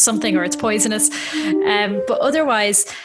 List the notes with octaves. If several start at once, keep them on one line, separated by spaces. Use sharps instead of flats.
D#4
D4
D#4
G4
G#4
C5
D5